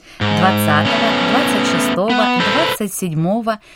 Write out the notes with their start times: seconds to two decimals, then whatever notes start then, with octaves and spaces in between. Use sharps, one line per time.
0.21 G#2
0.85 A3 B3 C#4
2.10 B3
2.40 A4 B4 C5